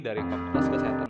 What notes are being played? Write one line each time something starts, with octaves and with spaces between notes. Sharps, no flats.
F2
C3 D#3 G3 D4